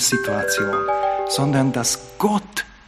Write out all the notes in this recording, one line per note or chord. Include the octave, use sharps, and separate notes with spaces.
G4 G6
D5
B4 G#6
G6
G4 F6
G4 D#6
D5 G#5
D5 G5
G4
B4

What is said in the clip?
Situation, sondern dass Gott